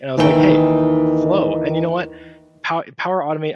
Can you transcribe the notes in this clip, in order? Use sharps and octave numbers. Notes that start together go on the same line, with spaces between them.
D#2 D#3 E3 D#4 C#5 G5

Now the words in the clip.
And I was like, hey, Flow. And you know what? Power, Power Automate.